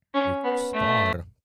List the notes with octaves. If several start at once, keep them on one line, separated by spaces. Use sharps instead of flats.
C#4
B3
A3